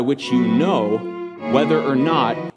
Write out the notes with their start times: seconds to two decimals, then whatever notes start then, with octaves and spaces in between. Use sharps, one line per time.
0.26 F#3 A3 C4 F#4 B4
0.80 F4
1.40 D#3 A#3 E4 G#4 C#5
1.98 D#3 F3 E4 F#4 B4 D#5